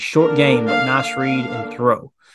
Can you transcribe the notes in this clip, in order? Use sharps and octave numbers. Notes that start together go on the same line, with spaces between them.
D3 A#3 D4 A#4
F5
D3 A#3 D4 F5